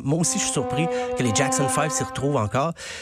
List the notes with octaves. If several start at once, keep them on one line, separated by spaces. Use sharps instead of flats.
C4
B3
C4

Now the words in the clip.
Moi aussi, je suis surpris que les Jackson 5 s'y retrouvent encore.